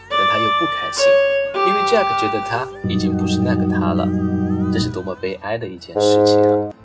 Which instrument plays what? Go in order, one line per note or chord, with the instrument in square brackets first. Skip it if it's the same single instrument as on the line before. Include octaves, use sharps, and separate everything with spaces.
[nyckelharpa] D5
C#5
G4
[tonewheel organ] F#2 A#2 F#3 G3 D#4
[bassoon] G#2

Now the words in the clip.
但他又不开心，因为 Jack 觉得他已经不是那个他了。这是多么悲哀的一件事情啊！